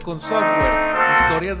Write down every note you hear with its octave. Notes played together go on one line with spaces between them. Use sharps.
A3 C4 D4 D#4
A#3 C4 F#4 A4 C5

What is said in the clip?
con software, historias